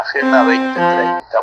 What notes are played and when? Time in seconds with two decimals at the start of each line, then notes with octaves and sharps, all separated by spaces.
0.19 C4
0.79 F3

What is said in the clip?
Agenda 2030.